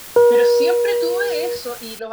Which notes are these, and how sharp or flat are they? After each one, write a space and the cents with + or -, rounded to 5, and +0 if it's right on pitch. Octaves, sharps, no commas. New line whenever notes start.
A#4 +45